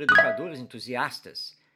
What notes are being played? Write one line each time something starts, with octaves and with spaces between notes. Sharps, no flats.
E5 D#6 F#6 G#6